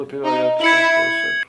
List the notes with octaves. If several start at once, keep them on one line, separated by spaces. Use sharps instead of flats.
D#4
E4 G#6 C#7 F#7